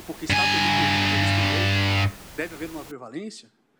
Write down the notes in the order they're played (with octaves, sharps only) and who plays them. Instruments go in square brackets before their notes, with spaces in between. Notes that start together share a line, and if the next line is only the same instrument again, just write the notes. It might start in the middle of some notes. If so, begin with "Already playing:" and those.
[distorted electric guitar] G2 G#5